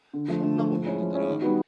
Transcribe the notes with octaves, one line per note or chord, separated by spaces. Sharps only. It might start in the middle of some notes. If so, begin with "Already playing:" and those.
D3
F3 A3
D3
F3 A3
F3
G#3 C#4 E4
F3
G#3 C#4 E4
D#3
G3 B3 D#4 F#4